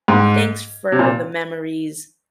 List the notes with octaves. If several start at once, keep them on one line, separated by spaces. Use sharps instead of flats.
G#2
C3
A#2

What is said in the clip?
Thanks for the Memories,